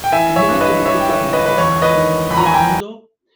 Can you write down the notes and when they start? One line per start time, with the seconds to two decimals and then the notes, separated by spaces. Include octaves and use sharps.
0.04 G5
0.12 E3 E5 G#5
0.36 C#5 E5
0.49 G2
0.61 B4 D#5
0.85 E3 C#5 E5
1.00 G5
1.10 C#5 E5
1.21 G1
1.33 B4 D#5
1.46 B4
1.58 E2 C#5
1.82 B4 D#5
1.94 D#3
2.30 E2 B5
2.38 A#5
2.46 G#5
2.54 G5 A#5